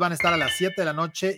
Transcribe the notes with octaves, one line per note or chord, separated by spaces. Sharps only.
C7
F7
C#7
A6
F#7